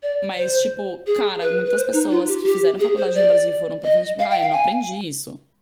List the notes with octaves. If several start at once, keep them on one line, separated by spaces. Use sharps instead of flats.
D5
C5
G#4
B4
B4
C5
D#4
F4
G4
G4
G#4
C5
D5
D#5
F5
G5
F5
G#5